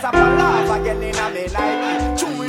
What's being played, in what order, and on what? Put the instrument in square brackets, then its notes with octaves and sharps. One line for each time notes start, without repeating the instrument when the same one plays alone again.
[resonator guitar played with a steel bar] C3 E3 G4 [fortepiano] F4
[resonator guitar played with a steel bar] B3 D4 C5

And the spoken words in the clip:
up a laugh again in a me Nike. To me